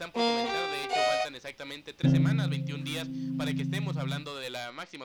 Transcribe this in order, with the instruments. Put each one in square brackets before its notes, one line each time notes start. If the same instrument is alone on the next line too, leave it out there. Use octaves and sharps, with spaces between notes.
[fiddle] A#3 F5
G4
D#5 F#5
[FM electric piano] C#3 E3 C4